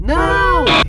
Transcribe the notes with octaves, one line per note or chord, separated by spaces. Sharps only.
E3 E4 A#4
B4
A#2 C#3 D#4 E4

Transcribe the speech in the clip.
Não!